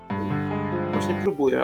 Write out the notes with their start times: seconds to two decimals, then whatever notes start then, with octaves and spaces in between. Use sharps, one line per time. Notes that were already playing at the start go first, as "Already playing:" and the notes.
0.10 G2
0.30 D3
0.51 G#3
0.72 F3
0.93 G2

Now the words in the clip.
Właśnie próbuję,